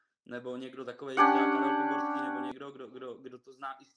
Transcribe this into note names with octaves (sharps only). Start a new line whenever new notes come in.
C#4 D4 G4 F#5